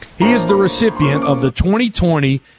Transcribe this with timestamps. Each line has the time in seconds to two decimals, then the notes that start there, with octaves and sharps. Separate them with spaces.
0.21 A2 F3 A#3 D4 A#5
0.49 B5
0.96 C6
1.01 C#3 F3 A#3 C#4 C#6
1.15 C#6
1.22 D6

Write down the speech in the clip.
He is the recipient of the 2020